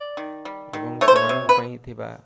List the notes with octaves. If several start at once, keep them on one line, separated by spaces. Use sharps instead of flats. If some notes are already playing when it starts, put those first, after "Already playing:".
Already playing: D5
D#3
G3
D#3
A3 C#5
C5
C#5
C3
B4